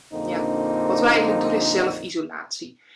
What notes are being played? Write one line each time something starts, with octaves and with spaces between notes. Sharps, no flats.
A#1 F2 D3 A#3 C4 D#4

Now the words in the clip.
ja, wat wij eigenlijk doen is zelfisolatie.